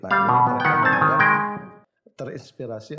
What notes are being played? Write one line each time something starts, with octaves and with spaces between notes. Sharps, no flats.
G3 F5
B2
B3
G5
D#3 F#5
C4 A5
G#5
D#3
G#3 G5